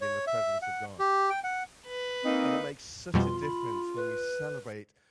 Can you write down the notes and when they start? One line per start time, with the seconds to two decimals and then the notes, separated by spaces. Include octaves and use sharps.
0.01 C#5
0.27 E5
0.62 F#5
0.99 G4
1.30 G5
1.44 F#5
1.87 B4
2.25 A#3 C4 D#4
3.14 F2 B2 G3 F4 C6
3.42 B5
3.96 B4